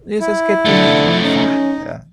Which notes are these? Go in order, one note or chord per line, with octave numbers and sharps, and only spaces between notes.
E4
D3 F3 A3
C#4 D#4